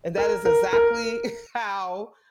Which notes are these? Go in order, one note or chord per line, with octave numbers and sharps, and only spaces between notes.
A#4
A#4
A#4